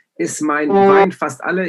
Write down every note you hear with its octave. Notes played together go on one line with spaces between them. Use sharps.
G3